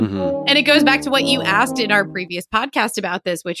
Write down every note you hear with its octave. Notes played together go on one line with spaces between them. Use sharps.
G2 D#3 C#4
D2 D3 D4
G#2 E3 C#4
D#2 D#3 C4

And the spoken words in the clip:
Mhm. And it goes back to what you asked in our previous podcast about this, which